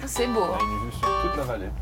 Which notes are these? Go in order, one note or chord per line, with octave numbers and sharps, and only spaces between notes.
G4 D5 B5
C#6
G4 D5 C#6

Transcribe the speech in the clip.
C'est beau. On a hein. une vue sur toute la vallée.